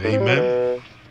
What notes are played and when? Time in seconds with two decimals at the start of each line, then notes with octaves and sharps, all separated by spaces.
0.04 A2
0.12 C4
0.20 G3
0.28 F#3
0.36 B2